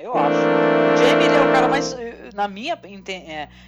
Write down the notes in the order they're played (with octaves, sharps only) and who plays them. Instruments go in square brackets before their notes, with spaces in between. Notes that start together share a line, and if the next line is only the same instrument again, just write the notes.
[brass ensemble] E3 A3 A#3 C4 D4 A#4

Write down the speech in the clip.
Eu acho. O Jamie, ele é o cara mais. Na minha é,